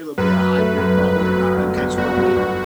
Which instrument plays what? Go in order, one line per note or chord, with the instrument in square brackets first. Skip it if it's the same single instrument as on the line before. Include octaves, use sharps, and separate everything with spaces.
[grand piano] F#2 [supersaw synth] B4
[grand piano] F#3
A3
F#2
G1
F#3
F#3
G1
G1
[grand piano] G1 [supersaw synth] F#4
[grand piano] G1
G1